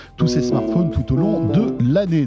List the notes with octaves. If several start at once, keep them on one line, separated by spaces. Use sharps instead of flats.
B2
A2
A2
E3
D3
C3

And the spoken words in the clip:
tous ces smartphones tout au long de l'année.